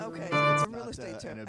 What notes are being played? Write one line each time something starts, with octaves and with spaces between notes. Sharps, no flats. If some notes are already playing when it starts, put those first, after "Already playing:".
Already playing: E3
D3 D5